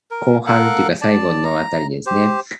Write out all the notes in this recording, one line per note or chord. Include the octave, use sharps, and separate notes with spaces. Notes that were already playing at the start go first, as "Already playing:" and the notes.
A#4
A4 A#4 F5 F#5
D5 A5
A#5
G4 C5